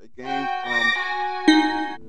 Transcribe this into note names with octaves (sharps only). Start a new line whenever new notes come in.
F#4 G5
D6 A#6
F#4 G#5
D#4